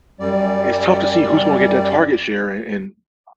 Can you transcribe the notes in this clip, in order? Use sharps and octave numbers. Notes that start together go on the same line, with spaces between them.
F#2 G3 D5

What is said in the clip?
It's tough to see who's going to get that target share, and, and